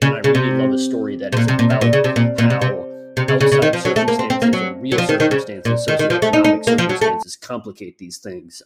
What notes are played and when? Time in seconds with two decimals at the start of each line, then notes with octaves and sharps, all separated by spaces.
0.02 C#3
0.24 C#3
0.35 C3
1.33 C3
1.37 A#2
1.48 C3
1.59 A#2
1.70 C3
1.81 A#2
1.93 C#3
2.04 C3
2.16 A#2
2.38 A#2
2.50 C3
2.62 C3
3.17 C3
3.28 C#3
3.41 C#3
3.52 C#3
3.62 D#3
3.73 F3
3.85 F#3
3.96 A3
4.08 A#3
4.19 C4
4.30 C4
4.42 A#3
4.53 F#3
4.92 F#3
4.98 F3
5.09 D#3
5.20 D#3
5.31 C#3
5.65 A#2
5.88 D#3
5.99 D#3
6.10 F3
6.22 A3
6.33 D#4
6.44 D#4
6.67 A#3
6.78 F3
6.89 F#3
7.01 A3